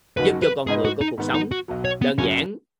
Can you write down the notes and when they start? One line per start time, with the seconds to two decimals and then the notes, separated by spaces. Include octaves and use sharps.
0.17 F#1 F#2 F#3 D#4 F#4 B4
0.42 B4
0.67 G#2 G#3 D#4 G#4 B4 D#5
0.85 F#4
1.01 D#4
1.18 G#2 D#3 B3
1.34 D#4
1.52 F#4
1.68 B1 B2 F#3
1.85 C#5
2.02 B3
2.18 F#1 F#2 C#3 F#3 C#4